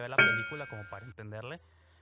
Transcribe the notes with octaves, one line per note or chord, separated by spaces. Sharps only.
F6 G6 C#7 D#7 G7